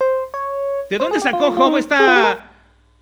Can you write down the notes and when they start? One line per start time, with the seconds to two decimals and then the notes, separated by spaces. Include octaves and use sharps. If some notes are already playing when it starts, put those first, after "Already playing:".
0.01 C5
0.34 C#5
1.00 C5
1.11 G#4
1.22 G4
1.33 F4
1.57 F4
1.67 D#4
2.00 G#4
2.08 F4
2.16 G4
2.24 A#4